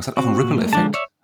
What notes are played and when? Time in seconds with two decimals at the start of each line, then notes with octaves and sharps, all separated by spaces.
0.17 C4 F#4
0.43 A#2
0.57 G3 A3 A#3
0.73 D3 F3 G#3 D4 A5
0.94 C#5 D5 E5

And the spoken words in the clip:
Es hat auch einen Ripple-Effekt